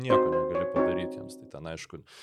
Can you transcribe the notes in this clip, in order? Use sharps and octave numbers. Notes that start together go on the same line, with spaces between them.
C4 D#4 F#4 C5
C5
C#5
C4 D#4 F#4 C#5